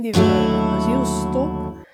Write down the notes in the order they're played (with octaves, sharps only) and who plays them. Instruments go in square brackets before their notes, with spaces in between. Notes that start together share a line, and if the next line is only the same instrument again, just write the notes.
[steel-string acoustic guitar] D#2 D3 F#3 A3 E4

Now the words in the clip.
Die willen een asielstop.